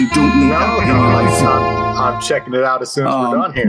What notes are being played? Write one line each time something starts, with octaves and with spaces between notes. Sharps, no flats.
D#2 G#3 F4
G#1 E2 A2